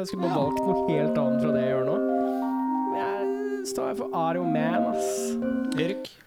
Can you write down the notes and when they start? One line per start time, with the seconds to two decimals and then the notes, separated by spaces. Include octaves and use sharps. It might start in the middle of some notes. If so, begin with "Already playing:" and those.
Already playing: G4
0.09 C6
0.17 C4
0.25 A#5
0.42 G4 A#5
0.56 D#5
0.66 G4 F5
0.91 A#3 C5
1.01 D#5
1.09 C5
1.16 A#3 D#5
1.26 C5
1.35 D#5
1.41 G4 C5
1.53 D#5
1.62 C5
1.67 G4
1.92 C4 D#5
2.09 F5
2.17 C4
2.25 G5
2.42 C4 A#5
2.59 A#5
2.68 D#4
2.75 G5
2.92 G4 F5
3.18 C4
3.43 G4
3.68 G4
3.92 C4
4.17 C4
4.42 A#3 F5
4.60 C5
4.67 D#4 F5
4.75 D#5
4.93 G4
5.18 A#3
5.42 C4 C5
5.67 D#4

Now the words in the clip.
jeg skulle bare Ja. valgt noe helt annet fra det jeg gjør nå. Men jeg står for Aro Man, ass. Erik?